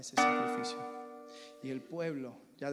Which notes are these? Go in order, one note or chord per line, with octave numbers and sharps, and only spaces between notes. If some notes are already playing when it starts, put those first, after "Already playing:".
B3 D4 A#4 D5 F#5